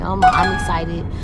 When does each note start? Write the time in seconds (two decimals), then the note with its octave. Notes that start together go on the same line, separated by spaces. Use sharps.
0.22 F#5
0.27 D#6
0.33 D6
0.38 A5
0.43 G#5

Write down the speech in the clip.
I'm, I'm excited.